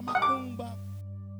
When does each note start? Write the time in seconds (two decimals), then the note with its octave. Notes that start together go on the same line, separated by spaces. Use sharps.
0.08 D#6
0.15 F#5
0.22 D6